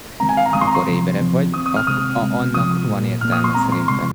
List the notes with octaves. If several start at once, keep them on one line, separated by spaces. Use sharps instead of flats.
D#3 G#3 C4 A#5
G#5
F5
A#5
D#3 G#3 C4 D#6
C6
A#5
C6
C3 F3 C4
C3 F3 C4
D#3 C4 D#6
D#6
F6
C3 G#3 C4 D#6
C3 G#3 C4
C3 F3 C4 D#6
A#2 A#3
A#2 A#3 F6
D#6
C6
A#2 G#3 C4 A#5
C6
C3 G#3 C4 C6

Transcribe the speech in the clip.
mikor éberebb vagy, a- annak van értelme szerintem.